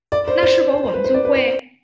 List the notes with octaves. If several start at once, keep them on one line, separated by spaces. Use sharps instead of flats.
D5
C5
C5
C5
C5
B4
C5
D5
B4
C5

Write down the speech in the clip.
那是否我们就会